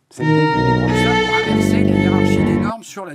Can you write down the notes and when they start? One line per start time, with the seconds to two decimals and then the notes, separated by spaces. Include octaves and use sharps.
0.22 D#3 A#4
0.54 B1
0.88 A4
1.46 G1 A3
1.90 F#3 A4
2.36 D#2